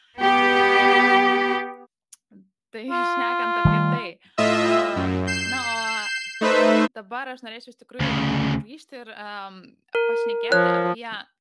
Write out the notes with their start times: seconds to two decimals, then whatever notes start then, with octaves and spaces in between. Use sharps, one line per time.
0.20 B3 G4
2.90 F4
3.65 D#3 G3 A3
4.37 A2 F4 D#5 E5 E6
4.96 F#2
5.27 G6 C7 E7
6.41 A3 D#4 B4 C5 E5
8.00 D2 C#3
9.95 A#4
10.52 F3 C#5 F#6